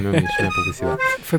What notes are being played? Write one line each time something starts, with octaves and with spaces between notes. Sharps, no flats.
G#5
D#6
C3
C5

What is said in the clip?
meu amigo, isto não é publicidade. Foi